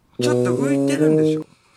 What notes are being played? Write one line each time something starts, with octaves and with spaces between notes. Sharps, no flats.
B2
C#3
D#3